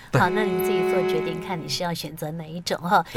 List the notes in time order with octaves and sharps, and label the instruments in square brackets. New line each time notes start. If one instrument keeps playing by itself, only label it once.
[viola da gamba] F#3 G#3 F#4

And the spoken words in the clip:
好，那你自己做决定，看你是要选择哪一种哈。